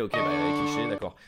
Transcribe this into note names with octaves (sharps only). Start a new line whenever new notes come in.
D3 D4 D#5 C#6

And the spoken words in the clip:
Ok bah cliché d'accord.